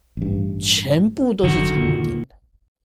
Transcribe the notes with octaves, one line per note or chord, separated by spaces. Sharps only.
A1 G2
F#1 F#2 D3 D#3 F#4
D#2 A#2